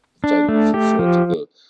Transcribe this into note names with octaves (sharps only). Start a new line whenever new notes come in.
D4
A3
G4
F3